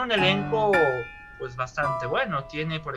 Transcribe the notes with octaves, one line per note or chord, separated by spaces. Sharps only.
G1 D3 G#5 D#7
G#5 F6 A6 D7
E5 B5 D6